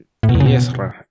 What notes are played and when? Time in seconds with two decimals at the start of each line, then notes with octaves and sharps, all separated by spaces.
0.23 A2
0.29 B2
0.35 E2
0.40 C#3
0.46 B2